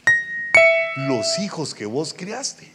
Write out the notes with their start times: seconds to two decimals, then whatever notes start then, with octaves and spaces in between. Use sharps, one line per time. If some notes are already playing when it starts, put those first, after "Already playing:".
0.07 A#6
0.55 E5 C#7